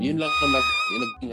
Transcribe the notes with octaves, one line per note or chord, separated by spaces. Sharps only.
D#6